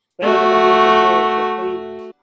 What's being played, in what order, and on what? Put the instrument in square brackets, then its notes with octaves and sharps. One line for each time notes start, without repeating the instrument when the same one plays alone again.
[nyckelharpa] A3 F#4